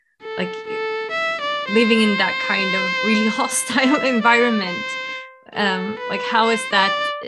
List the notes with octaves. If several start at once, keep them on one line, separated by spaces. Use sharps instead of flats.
A4
A4
E5
D5
C5
E5
D5
C5
A4
B4
C5
D5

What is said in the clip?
like living in that kind of really hostile environment um like how is that